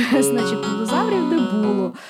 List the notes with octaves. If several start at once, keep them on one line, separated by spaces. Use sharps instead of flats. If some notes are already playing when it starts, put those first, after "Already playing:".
C#3
F#3 F#4
F#3 C#4
F#3 B3
B2
F#3
B2